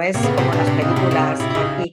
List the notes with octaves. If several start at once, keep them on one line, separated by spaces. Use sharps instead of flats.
C3 A#3
C#3 B3
C3 C4
B2 D4
C3
C#3 D#4
E4
C3 D#4
C#3
C3 E4
E4
C#3 D#4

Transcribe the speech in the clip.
es como en las películas aquí